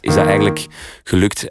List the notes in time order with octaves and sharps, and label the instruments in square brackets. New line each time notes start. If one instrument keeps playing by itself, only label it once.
[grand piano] D#3 A#3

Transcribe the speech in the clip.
Is dat eigenlijk gelukt.